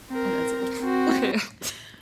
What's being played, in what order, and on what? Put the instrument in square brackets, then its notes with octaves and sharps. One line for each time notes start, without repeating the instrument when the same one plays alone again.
[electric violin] C4 A#4
C4 F#4